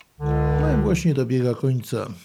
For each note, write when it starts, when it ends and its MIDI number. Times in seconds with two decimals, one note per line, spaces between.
0.20 1.02 37
0.20 1.02 50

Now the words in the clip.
Maj właśnie dobiega końca.